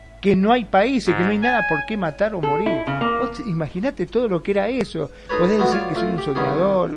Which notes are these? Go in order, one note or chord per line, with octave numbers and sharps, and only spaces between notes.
G#2
G#5
A4
E4
C#3
A#3
D#4 G#4 A4 B4 C#5
G#3 A3 B3 F#4
F4 C#5 D5
A3 F4
G4
C2 D#3 B3 C#4 G#4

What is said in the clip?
que no hay países, que no hay nada por qué matar o morir. Vos te- imaginate todo lo que era eso. Podés decir que soy un soñador.